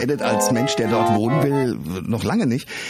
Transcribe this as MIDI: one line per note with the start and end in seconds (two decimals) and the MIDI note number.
0.19 0.50 56
0.19 0.50 59
0.19 0.50 72
0.19 0.50 81
0.53 0.79 68
0.53 0.79 76
0.84 1.16 58
0.84 1.16 65
0.84 1.16 75
0.84 1.16 77
0.84 1.16 79
0.84 1.16 81
1.27 1.43 47
1.27 1.43 61
1.27 1.43 65
1.27 1.43 66
1.27 1.43 76
1.27 1.43 78
1.52 1.63 76
1.52 1.63 81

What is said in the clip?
endet als Mensch, der dort wohnen will, noch lange nicht.